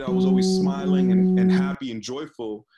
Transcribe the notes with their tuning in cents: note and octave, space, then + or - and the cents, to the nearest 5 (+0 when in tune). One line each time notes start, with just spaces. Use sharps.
F#3 +25
F#3 +0